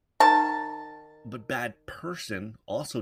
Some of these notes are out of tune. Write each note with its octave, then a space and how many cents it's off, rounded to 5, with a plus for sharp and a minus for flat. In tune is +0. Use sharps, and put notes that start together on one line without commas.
D#3 -25 A5 +0